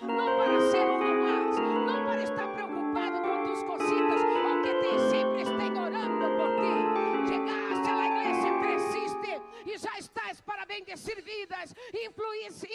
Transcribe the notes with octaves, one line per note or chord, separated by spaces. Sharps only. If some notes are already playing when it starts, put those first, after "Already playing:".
Already playing: A#3 C#4 F#4
A#4 A#5
C5 C6
C4 E4 G#4 C5 C6
F#4 F#5
C4 E4 G#4 G#5
A4 A5
A3 D4 F#4 A4 A#4 A#5
B4 B5
C#5 C#6
A3 D4 F#4 A4
G4 G5
D4 F#4 A4
F4 F5
D4 F#4 G4 A4 G5
D4 F4 G#4 A4 G#5
A4 A5
A#4 A#5
D4 F4 A4 B4 B5
C5 C6
C#6
A3 C4 D#4 G4 C5 C6
A3 C4 D#4 G4 B4 B5
A3 D4 F4 G#4 A#4 A#5
C5 C6
A#4 A#5
A3 D4 F4 G#4 A4 A5
G#5
A4 A5
G4 G5
C#4 F#4 A4
C#4 F#4 A4 A#5
A5
G#5
G5
A#3 C#4 F4 F#4 F#5
G4 G5
G#4 G#5